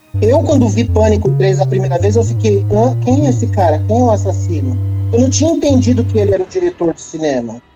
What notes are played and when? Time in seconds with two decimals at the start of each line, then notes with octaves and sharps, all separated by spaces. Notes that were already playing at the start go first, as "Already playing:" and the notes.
0.14 G2
0.51 G#2
0.88 F2
1.26 C#3
1.62 C3
2.00 G2
2.27 A#2
2.36 G#2
2.72 A#2
3.10 G#2
3.21 C3
3.30 A#2
3.38 G#2
3.46 G2
5.69 G2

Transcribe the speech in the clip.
Eu, quando vi Pânico 3 a primeira vez, eu fiquei: quem é esse cara? Quem é o assassino? Eu não tinha entendido que ele era o diretor de cinema.